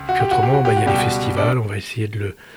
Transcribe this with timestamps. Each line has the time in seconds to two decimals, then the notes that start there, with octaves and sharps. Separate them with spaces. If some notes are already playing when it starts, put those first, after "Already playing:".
Already playing: C#2
0.09 F#4
0.20 G4
0.31 F#4
0.43 G4
0.54 F#4
0.65 G4
0.77 F#4
0.86 C#2 B2 G3 G4
0.98 F#4
1.37 D4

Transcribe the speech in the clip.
Et puis autrement, bah, il y a les festivals, on va essayer de